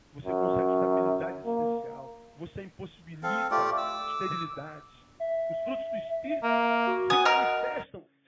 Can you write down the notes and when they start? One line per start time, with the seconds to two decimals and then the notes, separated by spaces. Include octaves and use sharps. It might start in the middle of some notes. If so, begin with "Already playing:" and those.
0.24 F#2
1.45 A#3
3.23 C4 A4 F5
3.51 A3 F4 G4 D5
3.78 D6 E6
5.20 E5
6.43 A#3
6.87 F#4
7.10 F#5 G#5 D#6
7.25 A#4 D#5 F6